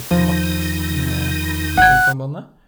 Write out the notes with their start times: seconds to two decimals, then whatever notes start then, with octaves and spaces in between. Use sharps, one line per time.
0.11 E2 D#3 F3 D#4
1.77 G#1 F#5 F#6 G#6